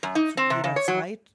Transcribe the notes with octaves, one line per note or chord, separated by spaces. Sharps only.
F#2
D#4
C4
C3
C#3
C#5
F#3